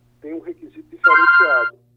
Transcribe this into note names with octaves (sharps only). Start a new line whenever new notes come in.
F6
C6
G6
F6